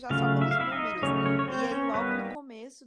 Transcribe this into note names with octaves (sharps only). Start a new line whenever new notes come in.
C#3 F#3 A3 F4 F5
E5
F5
E4 E5
D#4 D#5
C#3 F#3 A3 C#4 C#5
C#4 C#5
C#5
C4 C5
C#4 C#5
G3 A#3 B3 D#4 B4